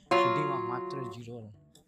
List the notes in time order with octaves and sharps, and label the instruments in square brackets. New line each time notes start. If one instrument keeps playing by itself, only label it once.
[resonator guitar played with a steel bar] F#3 F4